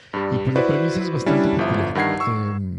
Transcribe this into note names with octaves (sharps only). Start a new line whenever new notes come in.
G2 G3
E4 F#4 B4 C5 D5
G3 C#4 D4 E4
G1 F3 E5
G2 D#3 F#5 G#6 C7
C#6 E6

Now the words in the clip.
Y pues la premisa es bastante peculiar. Eh,